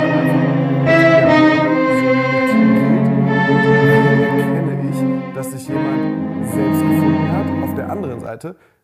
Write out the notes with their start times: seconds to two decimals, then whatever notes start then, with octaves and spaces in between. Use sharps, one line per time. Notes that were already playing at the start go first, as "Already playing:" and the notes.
Already playing: C#3 E3 C4 D#4 D#5
0.88 E4 E5
1.28 D#4 D#5
1.68 C4 C5
2.48 C#3 F#3 A3
3.27 A3 A4
4.88 C4
5.68 F#2 D#3 E3 G#3 C4 D#4
6.48 D#3 D#4